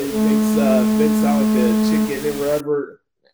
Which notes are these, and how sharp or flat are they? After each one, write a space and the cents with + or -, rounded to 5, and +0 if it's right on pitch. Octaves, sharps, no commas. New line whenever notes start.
A3 -35